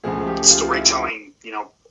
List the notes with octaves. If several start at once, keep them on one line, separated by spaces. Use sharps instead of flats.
C#2 C#3 F3 A3 G#4
G4
F4
E4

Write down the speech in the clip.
storytelling." You know,